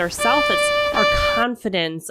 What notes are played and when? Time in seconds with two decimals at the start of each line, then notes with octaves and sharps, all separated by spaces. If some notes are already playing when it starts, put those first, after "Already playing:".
0.20 D5
0.94 D5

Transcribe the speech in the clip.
ourself. That's our confidence,